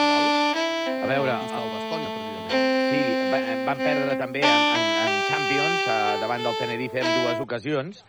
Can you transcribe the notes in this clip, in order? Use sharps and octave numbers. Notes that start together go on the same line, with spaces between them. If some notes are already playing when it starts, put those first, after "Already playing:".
Already playing: D4
E4
C4
A3
C4
C4
C4
D4
E4
G4
A4
A4
E4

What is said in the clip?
Vidal. A veure, del Bascònia, precisament. Sí, va- van perdre també en, en, en Champions eh, davant del Tenerife en dues ocasions.